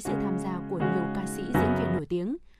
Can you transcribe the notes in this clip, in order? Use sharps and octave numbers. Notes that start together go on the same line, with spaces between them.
C#3 G#3 C#4 F#4
C#3 G#3 C#4 F#4
F#2 C#3 F#3 B3 F#4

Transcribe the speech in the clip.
sự tham gia của nhiều ca sĩ diễn viên nổi tiếng.